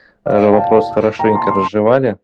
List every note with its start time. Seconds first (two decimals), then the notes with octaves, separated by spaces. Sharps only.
0.26 D5 F5
0.52 G5
0.57 F5 A5
1.19 G5 A#5
1.35 A5 C6
1.51 A5 C6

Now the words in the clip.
э, вопрос хорошенько разжевали.